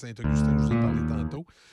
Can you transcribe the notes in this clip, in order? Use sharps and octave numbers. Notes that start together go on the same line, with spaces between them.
D2
A#2
D#2